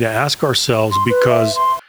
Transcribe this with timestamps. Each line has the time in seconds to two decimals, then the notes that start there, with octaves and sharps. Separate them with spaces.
0.91 C6
1.10 B4
1.30 E5
1.55 C6